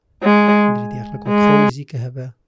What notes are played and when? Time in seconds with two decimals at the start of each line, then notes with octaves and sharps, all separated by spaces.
0.23 G#3
1.28 G#3